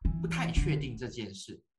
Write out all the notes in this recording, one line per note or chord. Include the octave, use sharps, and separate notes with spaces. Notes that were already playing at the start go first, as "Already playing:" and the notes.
E3
D3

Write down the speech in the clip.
不太确定这件事，